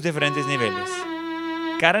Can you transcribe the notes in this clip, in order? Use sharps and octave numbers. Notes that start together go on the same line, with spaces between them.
F#4
E4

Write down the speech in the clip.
diferentes niveles. Cada